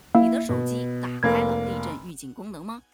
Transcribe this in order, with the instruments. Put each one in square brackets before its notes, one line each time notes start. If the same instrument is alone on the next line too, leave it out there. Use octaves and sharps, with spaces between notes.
[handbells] A#3 [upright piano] E4
[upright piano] B2
[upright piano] F1 A#3 [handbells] G#6